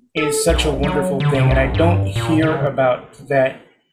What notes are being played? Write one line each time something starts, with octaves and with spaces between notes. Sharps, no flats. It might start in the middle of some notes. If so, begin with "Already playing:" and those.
A4
B1
F#3
D3
C3
B1
G2
A#2
C#3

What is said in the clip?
is such a wonderful thing, and I don't hear about that